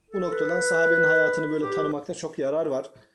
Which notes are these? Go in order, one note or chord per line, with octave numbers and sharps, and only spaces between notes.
A4
B4
G4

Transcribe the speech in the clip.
Bu noktadan sahabenin hayatını böyle tanımakta çok yarar var.